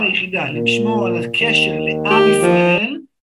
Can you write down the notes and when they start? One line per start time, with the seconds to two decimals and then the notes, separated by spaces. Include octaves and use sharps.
0.53 A#2
1.40 D#2
2.11 G4
2.43 F3